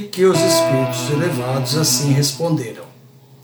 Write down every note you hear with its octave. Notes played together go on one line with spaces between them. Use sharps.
B2 E4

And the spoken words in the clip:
que os espíritos elevados assim responderam.